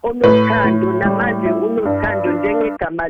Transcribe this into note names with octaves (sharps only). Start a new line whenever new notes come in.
A2 B4
A2
G3
E4
G2
D4